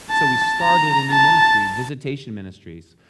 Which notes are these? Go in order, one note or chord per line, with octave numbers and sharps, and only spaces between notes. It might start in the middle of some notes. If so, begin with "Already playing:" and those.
A5
A#5
A5